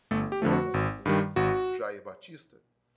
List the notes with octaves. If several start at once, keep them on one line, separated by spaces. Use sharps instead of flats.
G1 A3 A4
G4
F2 D3 F3 A3
F#4
G#1
G2 D#3 G3
G#1 F#4